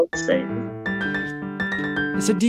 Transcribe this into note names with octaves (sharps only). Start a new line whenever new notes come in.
E3 A6
G3
A2
A2
G3 A6
D3 G6
A6
D3
G3
G3 A6
A#6
D3
A6
D3 G6
G3